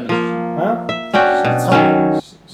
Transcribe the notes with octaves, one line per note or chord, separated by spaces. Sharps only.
F3 A#3
E5
C#4 D4 F#4 G5
B2
D#3 F#3 C#4